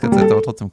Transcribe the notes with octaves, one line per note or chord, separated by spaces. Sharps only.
A#3
G3
A4